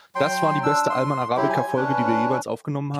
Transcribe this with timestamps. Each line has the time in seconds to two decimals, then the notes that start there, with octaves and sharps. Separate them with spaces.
0.15 F#3 G5 C6
0.63 D4 E6
0.90 C6
1.37 F#3 E4 G4
1.50 G#5
1.77 C#4 D4 B4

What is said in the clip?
Das war die beste Alman Arabica Folge, die wir jeweils aufgenommen haben.